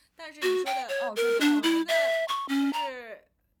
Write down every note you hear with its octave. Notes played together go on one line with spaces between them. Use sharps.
F#4
G5
C#5
A#4
D4
E4
E5
C#6
C#4
A#5